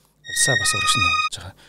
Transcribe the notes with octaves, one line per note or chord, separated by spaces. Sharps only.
A#6
D#6